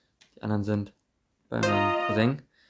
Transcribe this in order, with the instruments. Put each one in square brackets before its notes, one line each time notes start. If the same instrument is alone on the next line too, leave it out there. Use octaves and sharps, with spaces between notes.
[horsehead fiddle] F4 [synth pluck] C5 [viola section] D#5 A#5